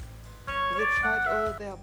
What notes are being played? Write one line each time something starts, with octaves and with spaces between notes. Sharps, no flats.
C#5
C#5
D5
F#5
E5